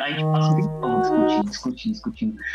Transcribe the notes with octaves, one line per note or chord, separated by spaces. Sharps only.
D#3
F#4
D#4